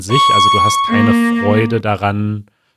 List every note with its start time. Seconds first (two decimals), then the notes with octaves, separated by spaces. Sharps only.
0.11 C#6
0.89 A#3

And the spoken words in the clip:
sich? Also du hast keine Freude daran,